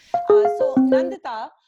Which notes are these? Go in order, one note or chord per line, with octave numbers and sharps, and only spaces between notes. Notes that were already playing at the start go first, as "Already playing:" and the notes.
F5
G#4
F5
C5
C4
C5